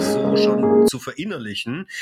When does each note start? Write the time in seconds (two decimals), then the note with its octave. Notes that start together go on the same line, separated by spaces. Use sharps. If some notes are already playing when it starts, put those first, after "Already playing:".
Already playing: G#3 C#4
0.25 G#3 A#3
0.63 A#3 G#4